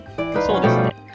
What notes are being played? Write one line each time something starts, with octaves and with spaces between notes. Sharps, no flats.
E3 D5
D#4 B4 F5
F#3 C#4
B2 F3 A3 G4
G3 D5 F5